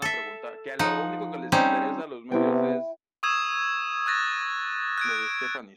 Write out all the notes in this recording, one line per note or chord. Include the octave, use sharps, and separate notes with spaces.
A4 E5
F3 D#4 F#5
G3 C4 C#4 D#4
C3 B3 E4 G5
C#6 D#6 E6 G#6 E7
C#6 F#6 A6 A#6
F#6 G#6 D7